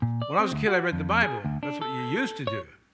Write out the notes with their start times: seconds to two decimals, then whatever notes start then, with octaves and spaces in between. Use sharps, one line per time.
0.02 A#2
0.22 D5
0.39 C4
0.52 D2
0.67 F#4
0.92 F2
1.23 G#4
1.45 D2
1.63 D4
1.82 A4
2.47 C#5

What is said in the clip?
When I was a kid, I read the Bible. That's what you used to do.